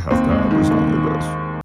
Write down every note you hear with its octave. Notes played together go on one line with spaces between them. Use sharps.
D#2 C4
G#3
D#3
D#2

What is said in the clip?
have to add is only this.